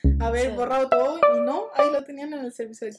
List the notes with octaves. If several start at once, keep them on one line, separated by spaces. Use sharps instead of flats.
C#2
E5
D5
D5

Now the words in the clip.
haber Sí. borrado todo y no, ahí lo tenían en el servicio al Sí.